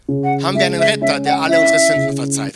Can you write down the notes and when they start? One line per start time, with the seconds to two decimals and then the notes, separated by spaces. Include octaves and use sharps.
0.08 C#3
0.23 F#5
0.55 G#3 E5
0.79 E5
1.02 C#4 E5
1.26 F#5
1.48 E4 E5
1.96 C#3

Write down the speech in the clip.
haben wir einen Retter, der alle unsere Sünden verzeiht.